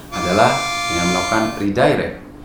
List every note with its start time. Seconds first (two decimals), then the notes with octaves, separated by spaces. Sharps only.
0.12 F4 D6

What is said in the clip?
adalah dengan melakukan redirect.